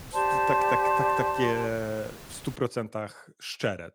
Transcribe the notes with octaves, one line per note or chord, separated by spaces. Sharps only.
G4 C5 D5 A5